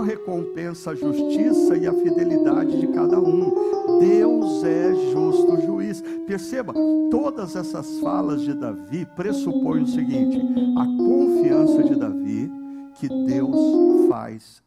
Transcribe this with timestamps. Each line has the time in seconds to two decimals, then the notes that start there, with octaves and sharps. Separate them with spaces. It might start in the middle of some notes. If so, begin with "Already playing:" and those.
Already playing: F#4 G#4
1.02 D4
1.18 D4
1.35 D#4
1.50 F4
1.66 F#4
1.87 F4
2.08 E4
2.30 D#4
2.51 C#4
2.72 C4
2.93 F4
3.10 F#4
3.25 F#4
3.41 G4
3.56 G#4
3.73 G4
3.88 F4
4.05 F4
4.21 D#4
4.42 G4
4.63 F#4
4.84 F#4
5.16 F#4
5.31 F4
5.48 E4
6.75 D#4
8.02 D4
9.29 C#4
9.50 C4
9.72 B3
9.93 B3
10.14 C4
10.35 B3
10.57 B3
10.77 B3
10.99 F4
11.20 F4
11.36 E4
11.52 D#4
11.67 D4
11.83 C#4
13.10 C4
13.31 C#4
13.53 D#4
13.73 F4
13.90 F#4